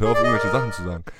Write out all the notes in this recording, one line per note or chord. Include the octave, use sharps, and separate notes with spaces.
G#4
D5
D#5
A#4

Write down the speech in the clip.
Hör auf, irgendwelche Sachen zu sagen.